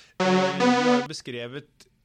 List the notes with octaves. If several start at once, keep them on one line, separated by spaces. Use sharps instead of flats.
F#3
B3